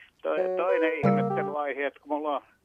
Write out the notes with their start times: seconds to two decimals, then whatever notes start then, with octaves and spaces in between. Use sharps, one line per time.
0.37 F#3
0.69 B4
1.03 C#3 G3 A#3 E6
1.30 G4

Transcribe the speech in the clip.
to, toinen ihmettelyaihe, että kun mulla on